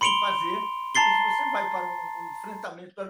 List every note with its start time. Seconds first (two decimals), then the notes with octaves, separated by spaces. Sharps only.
0.01 B5 C6 C#7 D7 F7 G7
0.95 A5 A#5 A6 C7 G7